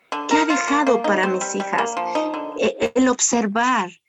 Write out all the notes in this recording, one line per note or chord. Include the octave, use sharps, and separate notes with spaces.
D3
A#4
F4
A#3
A#3
D#4
C4
G3
G3
A#3
F3
D#4
D3